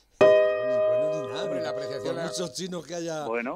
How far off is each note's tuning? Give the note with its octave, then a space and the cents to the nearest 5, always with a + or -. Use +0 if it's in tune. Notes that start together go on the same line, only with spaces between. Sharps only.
G4 +40 B4 +40 D#5 +0